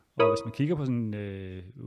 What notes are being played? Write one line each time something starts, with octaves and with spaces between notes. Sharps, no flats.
E4 A#4 C#5 B5 D#6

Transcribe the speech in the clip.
og hvis man kigger på sådan, øh,